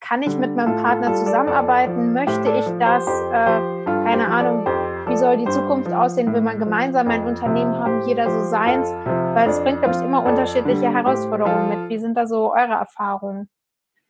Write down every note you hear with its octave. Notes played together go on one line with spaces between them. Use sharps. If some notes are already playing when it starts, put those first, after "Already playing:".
D3 G3
A2 F4 A4
F4 A4
G3 F4 A4
A4 D5
F2 A4 D5
F3
A2 G4 C5
A4 D5
F3
G4 C5
F2 G4 C5
F3 G4 C5
G2 F4 A4
G4 C5
F3
A4 D5
F2 G4 C5
F3 A4 D5
G2 G4 C5
F3
A2
F3
F2
C3 F3
A2 G4 C5
F3 G4 C5
F2 F4 A4
C3 F3
F2 D4
F3 C4 F4
F2 A4 D5
D3 G3
A2 G4 C5
F3 F4 A4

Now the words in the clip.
Kann ich mit meinem Partner zusammenarbeiten? Möchte ich das? Äh, keine Ahnung, wie soll die Zukunft aussehen? Will man gemeinsam ein Unternehmen haben, jeder so seins? Weil es bringt, glaube ich, immer unterschiedliche Herausforderungen mit. Wie sind da so eure Erfahrungen?